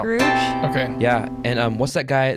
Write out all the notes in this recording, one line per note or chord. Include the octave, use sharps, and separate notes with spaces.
B2 C4 E4 G4 A5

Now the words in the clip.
Scrooge. Okay. Yeah, and um, what's that guy?